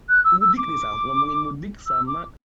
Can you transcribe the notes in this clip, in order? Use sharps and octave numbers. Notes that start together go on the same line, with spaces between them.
F#6
E6
E6
D6
E6
D6